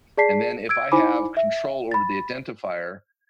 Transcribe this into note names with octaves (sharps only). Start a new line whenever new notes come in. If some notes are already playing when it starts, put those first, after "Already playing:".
G#4 D5 A5 B6 C7
E6 G#6 D7
D#4 E4 C5 G#5 B5 D6
E5
B5 A6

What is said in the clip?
And then if I have control over the identifier,